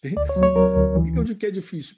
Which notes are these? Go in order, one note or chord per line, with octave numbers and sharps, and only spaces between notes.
D2 D5
C#5
F#3
C#5
F#3 A#4
D2
E3